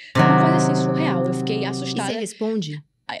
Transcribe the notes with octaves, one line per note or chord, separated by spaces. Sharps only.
C3 D#3 F#3